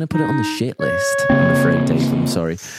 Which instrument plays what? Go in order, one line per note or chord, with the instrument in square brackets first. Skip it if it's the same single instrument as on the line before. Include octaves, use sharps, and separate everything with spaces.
[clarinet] D#4
C#5
[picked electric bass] C#3 A#3 C4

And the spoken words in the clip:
to put it on the shit list i'm afraid dave i'm sorry